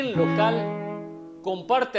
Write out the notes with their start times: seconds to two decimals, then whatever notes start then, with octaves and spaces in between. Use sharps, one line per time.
0.15 E3 C#4
0.54 G#3